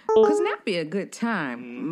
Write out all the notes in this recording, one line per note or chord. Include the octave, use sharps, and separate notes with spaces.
A4
A3
G#4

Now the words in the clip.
Cause that'd be a good time.